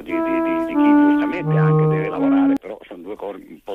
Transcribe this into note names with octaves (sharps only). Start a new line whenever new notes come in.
E4
D4
D#3
C#4